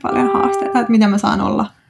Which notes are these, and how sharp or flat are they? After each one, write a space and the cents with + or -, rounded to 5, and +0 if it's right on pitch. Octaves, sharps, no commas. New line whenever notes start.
G4 +10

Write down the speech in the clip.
paljon haasteita, että mitä mä saan olla